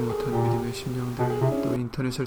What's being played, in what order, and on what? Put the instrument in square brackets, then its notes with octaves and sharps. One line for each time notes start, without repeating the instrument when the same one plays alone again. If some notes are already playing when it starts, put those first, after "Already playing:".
Already playing: [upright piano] A4 A#4
G#4
[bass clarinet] A#2 [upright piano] G4
[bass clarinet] B2 [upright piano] G#4
[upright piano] G#4
[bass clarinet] C3 [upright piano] E4
[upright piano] D4
C#4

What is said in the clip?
못한 믿음의 심령들 또 인터넷을